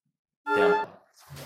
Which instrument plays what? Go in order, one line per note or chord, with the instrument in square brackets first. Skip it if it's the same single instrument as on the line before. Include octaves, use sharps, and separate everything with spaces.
[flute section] D4 G#4 F6 [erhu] A5